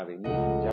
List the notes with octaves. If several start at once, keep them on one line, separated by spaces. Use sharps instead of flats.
C#2 C#3 F3 A3 D#5 F#5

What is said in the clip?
a venir, ya